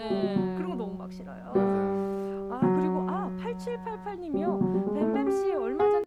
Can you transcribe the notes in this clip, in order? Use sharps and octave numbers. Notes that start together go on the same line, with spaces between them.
G3
G3
F#3
G3
F#3
G3
G3
F#3
G3
G#3
A3
C#4
G4
G#4